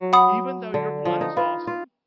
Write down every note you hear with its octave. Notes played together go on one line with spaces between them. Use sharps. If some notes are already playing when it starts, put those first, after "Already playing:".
Already playing: F#3
F#5 B5 D#6
D3
F3
D#4
F4 B4 F5 B5
F4